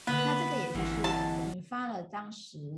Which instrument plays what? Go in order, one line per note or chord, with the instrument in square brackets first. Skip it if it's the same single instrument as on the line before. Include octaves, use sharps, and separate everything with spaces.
[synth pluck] D3 A#3 [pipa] B3 [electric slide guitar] B4
[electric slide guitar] B4
[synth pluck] A1 F#5 [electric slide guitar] E3 A#3
[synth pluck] D#5 [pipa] A5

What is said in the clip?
那这个也就是引发了当时